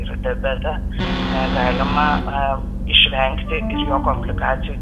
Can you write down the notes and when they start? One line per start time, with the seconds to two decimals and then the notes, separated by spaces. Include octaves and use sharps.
1.00 F#3 C4
3.45 D5
3.59 A3
3.72 D4
3.84 D4
4.01 B3
4.13 A#2
4.25 F#2